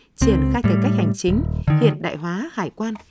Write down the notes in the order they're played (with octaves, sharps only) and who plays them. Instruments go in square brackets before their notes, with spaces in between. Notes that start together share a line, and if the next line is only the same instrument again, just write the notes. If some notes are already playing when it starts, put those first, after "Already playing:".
[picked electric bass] C#2 C4
A2 G3
D#1
D3 D#3